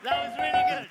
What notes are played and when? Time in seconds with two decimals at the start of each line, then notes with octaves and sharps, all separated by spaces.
0.11 F5
0.39 F#5
0.54 F#5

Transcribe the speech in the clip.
that was really good.